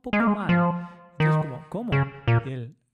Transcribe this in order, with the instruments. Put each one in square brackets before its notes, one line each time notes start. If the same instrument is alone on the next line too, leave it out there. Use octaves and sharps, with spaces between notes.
[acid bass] G#3
A#3
G#3
F3
D#3
C#3
A#2